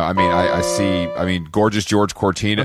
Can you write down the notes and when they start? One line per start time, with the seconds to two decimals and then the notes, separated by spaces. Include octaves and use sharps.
0.17 F3 D5 B5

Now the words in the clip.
I mean, I, I see, I mean, gorgeous George Cortina.